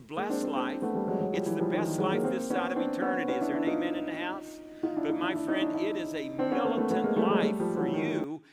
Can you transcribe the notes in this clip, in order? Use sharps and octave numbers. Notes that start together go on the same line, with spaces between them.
G#3 A#3
C4 D4
C4 D4
C4 D4
A3 B3
G3 A3
F#3 G#3
F#3 G#3
F3 G3
E3 F#3
F3 G3
D#3 F3
D#3 F3
F#3 G#3
G#3 A#3
A#3 C4
B3 C#4
C4 D4
B3 C#4
B3 C#4
D4 E4
D4 E4
D#4 F4
D#4 F4
D4 E4
D#4 F4
D4 E4
D4 E4
C#4 D#4
D4 E4
D4 E4
C4 D4
B3 C#4
A#3 C4
A3 B3
A3 B3
G#3 A#3
G3 A3
F#3 G#3
G3 A3
F3 G3
E3 F#3
D#3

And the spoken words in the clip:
blessed life, it's the best life this side of eternity. Is there an amen in the house? But my friend, it is a militant life for you